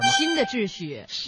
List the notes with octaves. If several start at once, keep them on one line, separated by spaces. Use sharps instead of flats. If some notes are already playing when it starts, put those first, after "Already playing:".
Already playing: G5 G6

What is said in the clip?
新的秩序